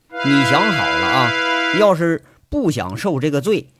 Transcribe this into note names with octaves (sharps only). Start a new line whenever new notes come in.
E4 B4 F5